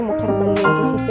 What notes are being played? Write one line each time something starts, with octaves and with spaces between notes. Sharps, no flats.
D#4
G3
D#4
D#3 C6 F6
C4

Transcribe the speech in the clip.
mujer valiente y si tú